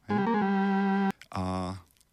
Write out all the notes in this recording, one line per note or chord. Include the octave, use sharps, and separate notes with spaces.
G#3
G3
A#3
G#3
G3